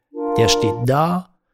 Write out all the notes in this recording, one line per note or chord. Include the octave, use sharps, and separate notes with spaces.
D4 F4 A#4